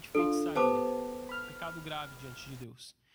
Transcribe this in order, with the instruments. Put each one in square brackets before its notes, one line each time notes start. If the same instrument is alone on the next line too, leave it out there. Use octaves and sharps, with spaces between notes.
[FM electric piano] D4 F4 [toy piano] A4
[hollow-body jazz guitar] B3 [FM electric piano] G4 [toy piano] C5 A5 D6
[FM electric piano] B5 F6